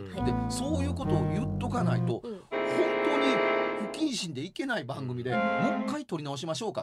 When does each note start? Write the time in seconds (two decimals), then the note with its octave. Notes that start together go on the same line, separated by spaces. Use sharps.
0.15 A1 B3
0.66 F2
1.02 G1 D#3
1.39 G1
1.77 B2 F3
2.51 A#2 D#3 A3 C4 E4 G#4
5.31 G#3 A3 C4 F5